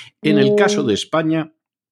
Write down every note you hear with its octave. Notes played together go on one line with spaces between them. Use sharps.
G#3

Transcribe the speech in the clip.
en el caso de España